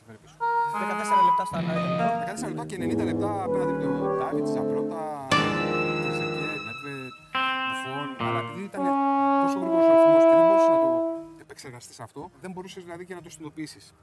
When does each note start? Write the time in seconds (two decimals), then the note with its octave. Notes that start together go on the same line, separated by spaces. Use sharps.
0.41 A#4
0.74 G#3
1.10 B5
1.53 D2 F3
1.76 D#5
1.99 A#3
2.37 D#2
2.79 E2 G#2
3.45 D#1 C#4 B4
4.00 D4 G4 C#5
4.32 D3 A3 C4 A4
5.31 E2 D#3 F3 G#3 D4 D5 E6
7.35 C4
8.21 A#2
8.78 C#4
9.64 E4